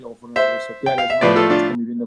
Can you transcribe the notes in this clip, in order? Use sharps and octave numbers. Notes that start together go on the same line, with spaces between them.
C5 E5
G5
F5
E5
A2 F3 A3 B4 D5
F4 A4
D4 F4